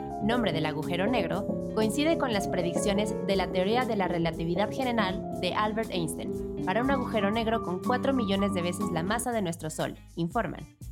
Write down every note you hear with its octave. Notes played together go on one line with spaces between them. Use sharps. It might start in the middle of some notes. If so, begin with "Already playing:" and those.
Already playing: C#2 G5
F5
C#3
D5
C#3
C#3
C#5
E2 D5
D5
F3 C#5
C#3 C#5
E2 D5
F5
C#3 E5
D5
F3 C#5
A4
F3 A#4
G4
F3
G4
C#2 A4
E3 A#4
G3
C#5
C#3
C#5
F3 E5
F5
E2 E5
E2
E2
G3
D3
D6
G2 C#6
G2 D6
G3 D6
G2 C#6
G2 D6
D6
G2
C#6
E2 C#6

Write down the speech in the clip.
nombre del agujero negro, coincide con las predicciones de la teoría de la relatividad general de Albert Einstein para un agujero negro con 4 millones de veces la masa de nuestro Sol, informan.